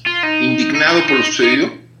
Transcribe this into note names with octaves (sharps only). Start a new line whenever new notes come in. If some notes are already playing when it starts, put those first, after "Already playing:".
F4
D#4
D#4
D#4
D#4
D#4
D#4